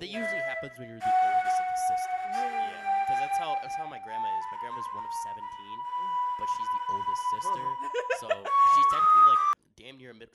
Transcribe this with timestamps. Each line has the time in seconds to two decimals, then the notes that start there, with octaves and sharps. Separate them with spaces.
0.14 E5
1.02 F#5
1.45 F#5
2.33 G5
4.08 A5
4.41 B5
4.52 B5
4.56 A#5
4.70 C6
4.83 B5
4.96 A#5
5.40 B5
5.83 B5
8.46 C#6
8.90 E6
8.94 D#6
9.35 D6